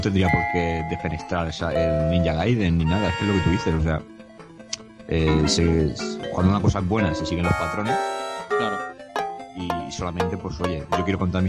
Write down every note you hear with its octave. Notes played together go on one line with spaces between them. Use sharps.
F5 G#5 B6 C7
C5 E5
C#4 A#4 A#5
F#3 A3 B3 D4 D#4 F4
G#3 C4 C#4 G4 B4 D#5
G#4 A#4 G#5
A3 F#4 G#4
B4 C#5
D3 G3 G#3
D#4 E4 C5 C#5 E5 B5
C#5 D#5 F#5 G#5 A5 F6 C#7
G4 A#4 C#5 D5 E5 A#5
G#4 D5 F#5 D6 F6 A#6
G#4 G5
F4
A#3 G#4
C#5
G3 G#3 F4